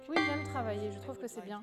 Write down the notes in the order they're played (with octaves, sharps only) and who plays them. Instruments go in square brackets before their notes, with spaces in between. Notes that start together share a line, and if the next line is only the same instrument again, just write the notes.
[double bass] G2 [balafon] D#4 [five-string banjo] G4 [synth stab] C7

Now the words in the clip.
Oui, I j'aime think travailler, je I trouve que would c'est like bien.